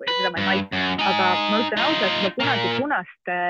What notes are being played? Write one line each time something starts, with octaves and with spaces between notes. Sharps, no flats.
B4
G2
F#2
D#4 G#5
D#4 F4
A#2 A#3